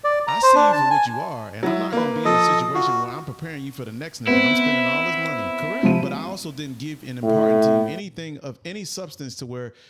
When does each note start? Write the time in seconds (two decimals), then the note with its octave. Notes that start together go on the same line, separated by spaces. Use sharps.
0.04 D5
0.27 A#5
0.43 C5
0.55 D4
0.72 A5
0.91 G#5
1.63 F#3 E4
1.93 A#3 B4
2.25 F3 A4 D#5
2.75 F4 F#4
4.27 B3 C4 E4
5.83 C3 F3 D#7
7.23 A2